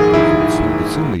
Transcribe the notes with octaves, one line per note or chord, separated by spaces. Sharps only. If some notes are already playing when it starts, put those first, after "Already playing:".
Already playing: A#1 G#2 D#3 A#3 G#4
E4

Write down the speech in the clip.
пользоваться ну, медициной,